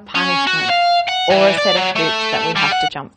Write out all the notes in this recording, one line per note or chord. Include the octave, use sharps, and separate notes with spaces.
C#4
F#4
F5
F#5
E3
D5
F#3
A3
G3
F#5